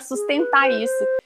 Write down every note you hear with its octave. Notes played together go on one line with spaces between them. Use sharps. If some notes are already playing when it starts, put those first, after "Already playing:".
G#4
B4
C5
C5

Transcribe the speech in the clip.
sustentar isso.